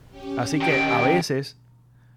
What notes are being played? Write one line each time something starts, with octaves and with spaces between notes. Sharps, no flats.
C#4 G4
D3 D#3 G5